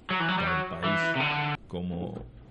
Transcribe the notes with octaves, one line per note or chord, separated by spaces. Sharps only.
F#3
E3
F#3
G3
F#3
E3
C3
D3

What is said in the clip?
para el país, como